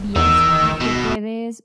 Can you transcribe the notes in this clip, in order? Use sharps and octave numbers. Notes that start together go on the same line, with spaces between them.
E2 D#3 E6
B2